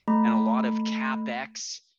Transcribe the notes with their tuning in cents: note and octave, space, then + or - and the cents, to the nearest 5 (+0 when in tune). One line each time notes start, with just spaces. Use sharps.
A3 +0 B5 +0